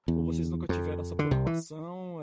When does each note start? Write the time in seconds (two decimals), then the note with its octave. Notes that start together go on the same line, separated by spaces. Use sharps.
0.08 E2
0.69 F2
1.19 D3
1.31 C2 C3
1.46 E3